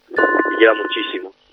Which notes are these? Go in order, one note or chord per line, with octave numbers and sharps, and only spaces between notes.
C6 F#6 A6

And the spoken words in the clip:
Y queda muchísimo.